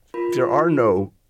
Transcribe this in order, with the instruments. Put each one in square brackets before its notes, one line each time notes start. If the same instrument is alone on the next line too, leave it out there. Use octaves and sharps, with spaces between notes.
[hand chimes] F4 A#4 B5